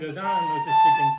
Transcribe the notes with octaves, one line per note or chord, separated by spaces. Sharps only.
A#5
A5